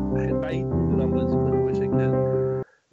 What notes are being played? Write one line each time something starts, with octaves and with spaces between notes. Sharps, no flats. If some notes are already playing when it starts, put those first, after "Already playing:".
Already playing: C2 C3 G3 D4
C3
C4
C3
E2
G3
C4
C3
G4
G3
C3
C4
G4